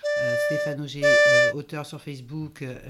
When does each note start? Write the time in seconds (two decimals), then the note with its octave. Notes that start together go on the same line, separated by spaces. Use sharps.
0.03 D5
1.02 D5